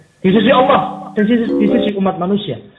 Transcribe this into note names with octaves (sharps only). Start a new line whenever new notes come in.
E3 G3 D4
G#5
G6
C#4 D#4 F4 B4
G#4 C5 D5 G5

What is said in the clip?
Di sisi Allah dan di sisi umat manusia.